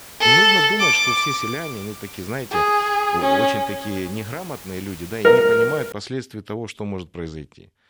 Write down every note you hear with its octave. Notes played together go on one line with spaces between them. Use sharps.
A4
D6
G#4
C#4
A#4